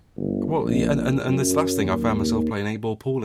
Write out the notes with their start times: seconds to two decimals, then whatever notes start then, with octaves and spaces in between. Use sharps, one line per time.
0.16 G1
0.62 A#1
1.29 F#2
1.83 D#2
2.17 D#2